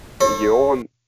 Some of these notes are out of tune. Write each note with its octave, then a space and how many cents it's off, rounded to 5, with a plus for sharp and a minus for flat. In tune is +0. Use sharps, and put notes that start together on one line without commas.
A4 +25 C#5 -45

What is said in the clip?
je on